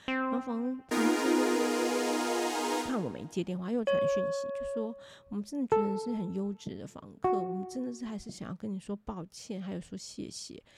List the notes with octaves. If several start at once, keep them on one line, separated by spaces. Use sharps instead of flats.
C4
B3 D#4 F4 G#4 A#4
C#5
A4
F#4